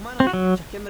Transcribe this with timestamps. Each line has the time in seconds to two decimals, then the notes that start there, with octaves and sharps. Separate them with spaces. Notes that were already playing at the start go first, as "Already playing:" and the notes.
0.20 C4
0.27 F#4
0.34 F#3